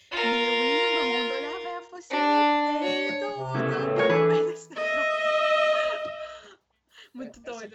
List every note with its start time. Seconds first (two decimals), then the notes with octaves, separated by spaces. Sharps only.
0.12 F4 A#4
2.11 D4
2.82 C#5
3.37 C3
3.54 C#3 A3 B3 E4
3.80 E2 A2 C4
3.96 F4 A#4 C#5
4.09 E3 D4 G#4 A4 B4
4.76 D#5 E5